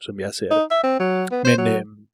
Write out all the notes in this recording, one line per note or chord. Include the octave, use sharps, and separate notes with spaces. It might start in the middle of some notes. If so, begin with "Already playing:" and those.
D#4
E5
C4
F#3
B3
C5
F#3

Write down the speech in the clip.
som jeg ser det. Men øh,